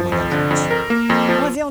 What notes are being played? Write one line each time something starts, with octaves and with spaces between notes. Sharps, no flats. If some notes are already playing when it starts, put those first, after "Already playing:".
Already playing: F3
F2
D3
F2
A#4
A#3
F2
F3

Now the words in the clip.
Obrigada, comandante. comandante. Um avião